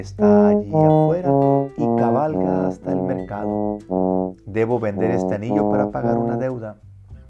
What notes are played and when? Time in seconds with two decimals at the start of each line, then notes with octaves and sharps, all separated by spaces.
0.20 G#3
0.73 D#3
1.25 C#3
1.78 A#2
2.31 F#2
2.84 F#2
3.37 G#2
3.90 F#2
4.96 F#2
5.49 G#2
6.02 A#2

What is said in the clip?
está allí afuera y cabalga hasta el mercado. Debo vender este anillo para pagar una deuda.